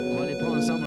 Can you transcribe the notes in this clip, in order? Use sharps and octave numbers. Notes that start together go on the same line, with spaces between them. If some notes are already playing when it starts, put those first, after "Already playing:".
Already playing: F2 C#3 F#3 B3 B4
F2 D3 F3 A#3